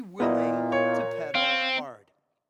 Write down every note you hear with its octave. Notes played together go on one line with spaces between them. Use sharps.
A#2 B3 E4 D#5
C#5
C4 F5